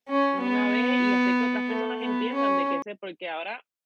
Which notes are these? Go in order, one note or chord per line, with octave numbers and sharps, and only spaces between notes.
C#4
B3
A3
B3
C#4